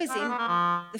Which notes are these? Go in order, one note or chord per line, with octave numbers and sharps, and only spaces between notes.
C4
D4
B3
A#3
F3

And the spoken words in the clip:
is in the